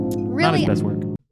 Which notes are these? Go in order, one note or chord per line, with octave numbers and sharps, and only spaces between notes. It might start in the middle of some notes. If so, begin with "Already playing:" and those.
Already playing: A#1 G#2 F3 C4
A#1 G#2 D#3 F#3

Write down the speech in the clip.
really, not his best work.